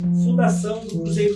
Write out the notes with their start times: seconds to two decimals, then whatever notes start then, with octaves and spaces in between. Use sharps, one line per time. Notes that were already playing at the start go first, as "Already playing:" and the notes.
Already playing: F3
0.93 E3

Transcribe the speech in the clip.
Fundação do Cruzeiro